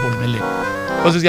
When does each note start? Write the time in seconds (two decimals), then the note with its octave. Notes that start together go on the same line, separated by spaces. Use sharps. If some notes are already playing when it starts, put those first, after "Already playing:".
Already playing: B4
0.13 G2
0.38 D#3 F#3 A#3 C#4
0.62 G2 C5
0.74 C#5
0.86 E3 G3 C4 C5
0.98 A#4